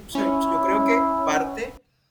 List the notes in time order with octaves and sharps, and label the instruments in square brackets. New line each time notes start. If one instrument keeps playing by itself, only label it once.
[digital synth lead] C#4 [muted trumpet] E4